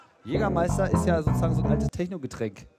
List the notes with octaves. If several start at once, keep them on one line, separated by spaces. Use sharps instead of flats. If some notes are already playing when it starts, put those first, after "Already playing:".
D2 C#3
F#1
E2 F3 G#3
F#1 B1 B2 D3
C#2 D3 G#3 A3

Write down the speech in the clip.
Jägermeister ist ja sozusagen so ein altes Technogetränk.